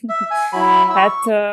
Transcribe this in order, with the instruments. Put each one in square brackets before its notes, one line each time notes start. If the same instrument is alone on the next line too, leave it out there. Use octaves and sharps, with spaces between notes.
[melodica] E5
G#5
F#3 E4 B5
E6
C#6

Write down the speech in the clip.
Hát